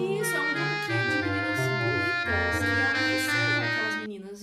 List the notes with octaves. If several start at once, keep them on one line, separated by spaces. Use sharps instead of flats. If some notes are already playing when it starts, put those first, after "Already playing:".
Already playing: D#3
A#4
D3 G#4
A#2 G4
G#2
G2 F4
G#2
C3
C3
A#2
G2
F2 A#3
G#2
G2 A#3
G#2 C4
A#2 D4
D#4